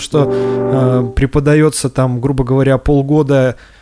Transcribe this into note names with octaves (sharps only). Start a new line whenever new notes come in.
B2 G3 D4 G4